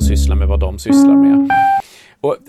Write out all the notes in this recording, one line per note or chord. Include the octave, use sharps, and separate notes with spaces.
C#2
C#4
G5